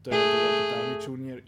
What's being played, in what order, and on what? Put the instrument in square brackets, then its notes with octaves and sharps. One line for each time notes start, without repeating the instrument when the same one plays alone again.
[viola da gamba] A3 G#4